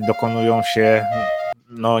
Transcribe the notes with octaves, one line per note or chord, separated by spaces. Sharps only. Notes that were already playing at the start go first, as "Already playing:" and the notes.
F5
F5
D#5
F5